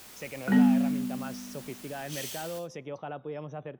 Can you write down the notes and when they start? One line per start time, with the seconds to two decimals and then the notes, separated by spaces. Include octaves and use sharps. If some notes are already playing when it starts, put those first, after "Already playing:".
0.48 G3 B3